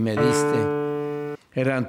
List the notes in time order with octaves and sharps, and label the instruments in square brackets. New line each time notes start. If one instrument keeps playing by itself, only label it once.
[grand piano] D3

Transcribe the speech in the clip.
me diste. Eran